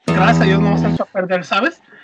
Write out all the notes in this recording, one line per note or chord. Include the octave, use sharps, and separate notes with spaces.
E2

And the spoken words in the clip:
Gracias a Dios no más entró a perder, ¿sabes?